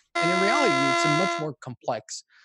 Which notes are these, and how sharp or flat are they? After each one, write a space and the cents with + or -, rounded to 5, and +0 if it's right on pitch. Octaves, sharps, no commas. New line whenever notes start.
F4 -35